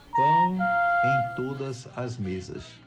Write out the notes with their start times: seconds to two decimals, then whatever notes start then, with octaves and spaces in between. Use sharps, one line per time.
0.14 A#5
0.61 F5